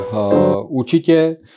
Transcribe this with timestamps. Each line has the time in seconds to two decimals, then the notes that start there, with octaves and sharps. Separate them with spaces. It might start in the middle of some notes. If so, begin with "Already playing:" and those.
Already playing: B4
0.31 D3 F#3 C5